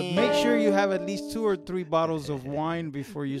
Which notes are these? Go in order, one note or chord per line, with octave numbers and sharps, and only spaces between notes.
G#3 D4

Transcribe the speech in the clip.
But make sure you have at least two or three bottles of wine before you